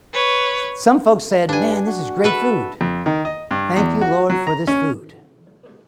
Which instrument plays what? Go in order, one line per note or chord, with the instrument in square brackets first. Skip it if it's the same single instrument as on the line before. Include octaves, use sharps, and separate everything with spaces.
[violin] B4 C#5
[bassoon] G2 [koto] D4 G#5
[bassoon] F#4
[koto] A4 B4 E5
[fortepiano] F2
D#3
D#5
G2
E2
F#4
F#3
A#5
C#4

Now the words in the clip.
some folks said, "Man, this is great food. Thank you, Lord, for this food."